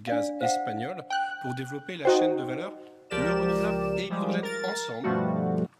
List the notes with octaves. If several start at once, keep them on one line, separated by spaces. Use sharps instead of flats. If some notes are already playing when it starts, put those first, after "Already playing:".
D4 D5 F5
C5 F5 F#5
G5 F#6
D#4 F#4 C5 D#5 G5
C#2 F3 G4 A#4 D5 E7
F3 G3 G#3
A#4 A6
G2 B2 F3 G3 A3 F#4